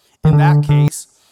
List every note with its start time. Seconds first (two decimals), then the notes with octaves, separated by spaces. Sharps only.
0.25 D#3
0.33 D3
0.69 D3